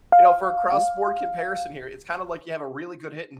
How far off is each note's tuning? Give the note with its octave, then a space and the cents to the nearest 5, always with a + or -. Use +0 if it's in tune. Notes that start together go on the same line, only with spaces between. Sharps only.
F5 +10